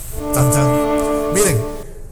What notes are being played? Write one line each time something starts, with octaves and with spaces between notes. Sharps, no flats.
A3 D4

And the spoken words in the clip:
tan, tan. Miren,